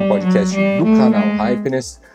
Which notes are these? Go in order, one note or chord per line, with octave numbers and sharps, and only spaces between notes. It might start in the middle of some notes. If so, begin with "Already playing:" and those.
Already playing: G3
F#3
G3
A3
G#3